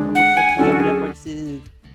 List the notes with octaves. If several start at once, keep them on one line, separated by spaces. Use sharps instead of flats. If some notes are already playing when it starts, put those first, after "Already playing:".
Already playing: D3 G#3 D4
F#5
G#5
D3 F#3 C#4 A4
F#4
G#4